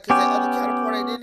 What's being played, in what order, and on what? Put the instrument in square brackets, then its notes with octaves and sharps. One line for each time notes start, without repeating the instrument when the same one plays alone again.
[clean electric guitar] B3 C#4 G4